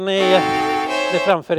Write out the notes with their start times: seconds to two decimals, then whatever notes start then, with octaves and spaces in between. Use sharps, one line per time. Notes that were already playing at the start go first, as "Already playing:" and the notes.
0.15 C4 D#4 F#4 A4 F5 G5
0.88 C5 C#5 E5 G#5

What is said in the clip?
ni det framför